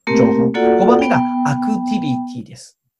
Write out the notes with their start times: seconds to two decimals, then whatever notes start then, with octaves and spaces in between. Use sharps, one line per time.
0.07 A3 A#3 C4 G4 A#4
0.54 A#3 F4 F#4 A4 D5 F#5
0.99 B3 G5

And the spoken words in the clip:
情報。5番目がアクティビティです。